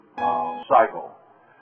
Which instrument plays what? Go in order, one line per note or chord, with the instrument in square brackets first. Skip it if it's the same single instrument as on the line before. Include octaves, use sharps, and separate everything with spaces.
[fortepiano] B3 G#5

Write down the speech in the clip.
uh, cycle.